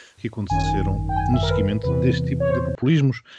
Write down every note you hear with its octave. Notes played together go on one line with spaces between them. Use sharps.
G#1 F#2 D#3 G#5
G5
G#5
E5
A#4
B4
E2 C3 E3 B4
C#5
C5